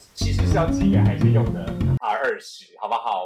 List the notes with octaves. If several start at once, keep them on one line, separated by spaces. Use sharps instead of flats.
F#1
F2
D#3
C#4
G3
G#2
D#3
A#2
F3
F3
F1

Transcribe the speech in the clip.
其实是要寄给还是用的 R 二十，好不好？